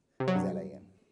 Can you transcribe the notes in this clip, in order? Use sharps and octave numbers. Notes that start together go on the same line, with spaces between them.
C3
F#3
G2